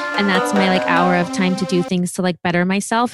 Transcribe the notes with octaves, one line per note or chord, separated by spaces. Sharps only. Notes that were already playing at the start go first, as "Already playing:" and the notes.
Already playing: D4 F4
F3
B3
B2 C4
B2
G3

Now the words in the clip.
And that's my like hour of time to do things to like better myself.